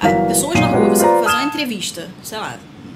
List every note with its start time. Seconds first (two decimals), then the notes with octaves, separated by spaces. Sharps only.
0.02 G1 E3 F#3 A#4 F5 B6
0.54 B1 A#2 C7 D#7
0.72 F#3 G#3 B3 F4 G4
0.99 F4 B4 C5 D5 A#5
1.25 A5 D#6 F6 G#6 E7 G7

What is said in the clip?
pessoas na rua, você for fazer uma entrevista, sei lá,